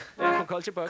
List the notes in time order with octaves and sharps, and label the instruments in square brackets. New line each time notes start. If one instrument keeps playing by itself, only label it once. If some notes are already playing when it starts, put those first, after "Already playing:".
[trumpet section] G#3 C#4 F4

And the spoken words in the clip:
Ja. på Culture Box.